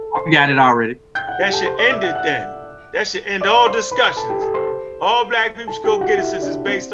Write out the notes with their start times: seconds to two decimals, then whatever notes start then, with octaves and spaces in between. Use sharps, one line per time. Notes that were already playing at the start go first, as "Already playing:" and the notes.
Already playing: A4
0.15 C5 C6
1.15 G5 G6
1.27 F#5 F#6
1.40 G4 G5
1.53 A4 A5
1.65 C5 C6
1.79 D5 D6
1.90 E5 E6
2.03 F#5 F#6
2.15 F#5 F#6
3.41 D5 D6
3.66 C5 C6
3.91 B4 B5
4.16 A4 A5
4.29 G4 G5
4.41 A4 A5
4.54 C5 C6
5.68 A4 A5
5.84 G4 G5
6.01 F#4 F#5
6.17 E4 E5
6.42 D4 D5
6.67 C4 C5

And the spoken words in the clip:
I got it already. that should end it then. That should end all discussions. All black people should go get it since it's based